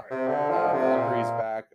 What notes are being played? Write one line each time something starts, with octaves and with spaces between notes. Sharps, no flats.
C3
D3
F3
D3
C3
A#2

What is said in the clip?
Right. Uh, Valkyrie's back.